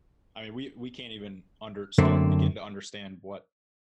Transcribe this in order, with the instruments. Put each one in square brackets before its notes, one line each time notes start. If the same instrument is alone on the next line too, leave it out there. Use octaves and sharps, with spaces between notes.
[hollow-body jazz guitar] F#2 D3 A3 A#3 C4